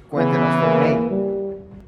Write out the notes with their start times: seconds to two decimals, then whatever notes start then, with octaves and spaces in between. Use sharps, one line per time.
0.15 C#3 E3 B3
0.63 A#3
1.10 G3